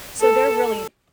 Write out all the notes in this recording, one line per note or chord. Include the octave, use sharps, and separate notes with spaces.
A4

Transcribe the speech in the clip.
So they're really